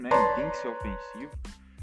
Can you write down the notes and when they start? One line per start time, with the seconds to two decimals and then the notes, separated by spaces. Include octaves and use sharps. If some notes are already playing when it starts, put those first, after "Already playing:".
0.11 B4 C#5 D5 A5 A#5 C6